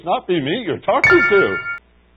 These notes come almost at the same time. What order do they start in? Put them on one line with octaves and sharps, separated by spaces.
C#7 A6 F6